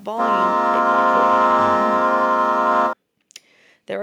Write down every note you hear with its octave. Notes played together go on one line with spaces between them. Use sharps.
G#3 A#3 C4 F4